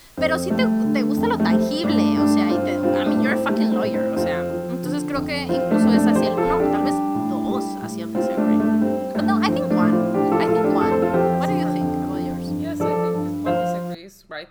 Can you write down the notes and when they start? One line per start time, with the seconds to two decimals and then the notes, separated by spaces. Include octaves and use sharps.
0.17 F2 C4
0.50 G3 A3
0.84 D3
1.17 F2
1.40 A3
1.50 G3 C4
1.84 G2 A3 D4
2.16 G3 A3 D4
2.49 G2 C4 F4
2.83 G3 C4 F4
3.05 A3 D4
3.16 A2
3.28 C4
3.49 G3 A3
3.72 C4
3.83 A2
3.94 C4
4.16 F2 C4 F4
4.50 F3
4.83 D3
5.16 F2
5.49 F3 C4 F4
5.71 A3 D4
5.83 F2
5.93 A3 D4
6.11 D5
6.15 F3 G4 C5
6.37 F4 A4
6.49 F2
6.60 D4 G4
6.82 G3
7.15 A2
7.48 G3
7.82 A2
8.15 G3 C4 F4
8.37 A3 D4
8.48 G2
8.60 A3
8.81 G3 C4
9.14 G2 A3
9.48 F3 C4
9.70 A3 D4
9.81 A2
9.92 C4 F4
10.14 F3 D4 G4
10.32 F4 A4
10.47 A2 F4 A4
10.64 D4 G4
10.81 F2 A4
10.91 C5
11.02 F4 A4
11.13 F3 G4 C5
11.47 D3
11.81 F2
12.14 F3
12.47 G2
12.80 F3 A4 D5
13.14 G2
13.46 F3 C5 F5